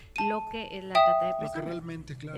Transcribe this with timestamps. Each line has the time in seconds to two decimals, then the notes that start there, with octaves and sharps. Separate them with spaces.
0.16 A5 D#7
0.95 E5 G5 D#6 E7